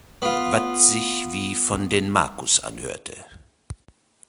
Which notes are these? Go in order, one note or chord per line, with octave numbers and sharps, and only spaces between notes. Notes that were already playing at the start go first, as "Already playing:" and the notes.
B3 F4